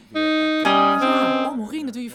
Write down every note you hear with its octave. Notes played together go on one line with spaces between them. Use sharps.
D#4
G3 C#4 D#4 D#5
C4